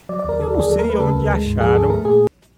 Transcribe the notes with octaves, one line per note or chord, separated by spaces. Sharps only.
F#3 D5
D5
D#2 A#4
D3 A4
A4
D#2 G#4
F#3 A4
A#4
A3
B4
C#3 A4
D2
G#3
G#2
F3 G#4
G#2 A4
A3 A#4
A#2 G#4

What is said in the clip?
Eu não sei onde acharam